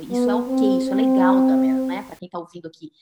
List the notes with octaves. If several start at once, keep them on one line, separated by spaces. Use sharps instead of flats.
B3
C4
C4